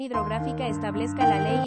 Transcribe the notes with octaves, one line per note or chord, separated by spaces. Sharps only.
D#2 C6
D#3
G2
G2
D#3 G5
C4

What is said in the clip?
hidrográfica establezca la ley